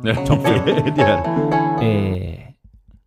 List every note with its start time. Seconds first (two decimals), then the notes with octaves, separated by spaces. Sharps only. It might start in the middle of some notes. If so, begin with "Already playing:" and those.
Already playing: B2
0.17 C#3 F#3
0.44 B3 D4 A4 C#5
0.71 D3 A3
0.98 C#4 E4 A4 C#5
1.24 E3 A3
1.36 D3
1.48 E3 C#4 E4 A4 C#5
1.78 B3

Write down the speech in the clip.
top 5. det er det. Øh,